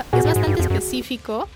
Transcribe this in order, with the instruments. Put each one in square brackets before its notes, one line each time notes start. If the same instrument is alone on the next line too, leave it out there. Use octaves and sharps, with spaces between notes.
[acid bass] A#2 [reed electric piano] F#4 G#4
[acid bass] A2
G#2
G2
F2
F#2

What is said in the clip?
es, bastante específico.